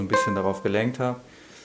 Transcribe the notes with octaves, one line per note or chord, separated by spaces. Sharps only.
C5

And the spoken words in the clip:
ein bisschen darauf gelenkt habe.